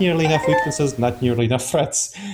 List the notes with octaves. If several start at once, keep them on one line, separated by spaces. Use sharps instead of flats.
G5
A#5
C5
A5
D#5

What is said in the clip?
nearly enough weaknesses, not nearly enough threats.